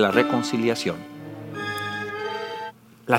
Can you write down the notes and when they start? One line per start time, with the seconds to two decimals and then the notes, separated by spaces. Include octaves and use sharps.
0.11 D4 F#5 C6 E6
1.09 A2 D#3
1.54 G#2 G#4 D#6 G#6 A6
2.16 A4 A#4 E5 A#5 G6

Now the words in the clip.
la reconciliación. La